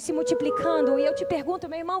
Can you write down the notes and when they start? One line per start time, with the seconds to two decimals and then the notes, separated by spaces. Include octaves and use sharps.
0.09 B4
0.22 B4
0.34 A#4
0.46 G#4
0.59 C#5
0.71 B4
0.83 C#5
0.96 C#5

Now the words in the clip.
se multiplicando. E eu te pergunto, meu irmão,